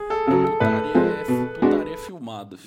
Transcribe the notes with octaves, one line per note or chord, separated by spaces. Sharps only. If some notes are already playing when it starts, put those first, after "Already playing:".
Already playing: G#4
A4
C#3 F#3 A4
A4
A2 B4
F3 G#3
B2
G#3 D4 F#4